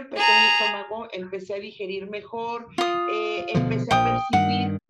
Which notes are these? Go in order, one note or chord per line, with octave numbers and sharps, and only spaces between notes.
G#4 A#5
F4 D#6
B2 D3 F3
A#1 F3 G5 D#6
G2 D#3 F#5